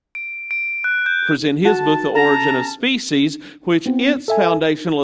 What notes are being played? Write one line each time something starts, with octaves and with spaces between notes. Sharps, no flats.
D7
D7
F#6
G6
F#4 A5
C#4 A5 A#5
B3 C4
A4 E5 G#5